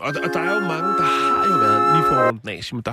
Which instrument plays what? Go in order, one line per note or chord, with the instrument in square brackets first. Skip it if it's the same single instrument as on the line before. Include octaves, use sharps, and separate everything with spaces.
[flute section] C#4 F4 G#4 G6
F6
C#4 F4 G#4 E6
C#4 F4 G#4
D#4 G4 C5